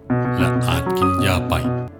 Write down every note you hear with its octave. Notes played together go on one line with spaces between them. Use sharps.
B2
B2
B2
B2
C#4
F#3
C#4 D#6
B2
B2
B2
B2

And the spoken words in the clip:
และอาจกินยาไป